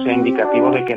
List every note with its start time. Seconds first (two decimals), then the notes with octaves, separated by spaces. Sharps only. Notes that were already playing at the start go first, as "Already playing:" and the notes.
Already playing: C4
0.09 F#4
0.24 G4
0.37 F#4
0.43 D4
0.51 G4
0.65 F#4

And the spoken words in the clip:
sea indicativo de que